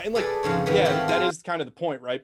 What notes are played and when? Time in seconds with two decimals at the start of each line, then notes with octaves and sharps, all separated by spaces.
0.15 G#4 A4 B4 D5
0.43 F2 G#2 C#3 C#5
0.66 D#3 E3 B3 B4 C#5
0.85 C4 F4 G4 A4 C#5 F#5
1.08 G#3 F4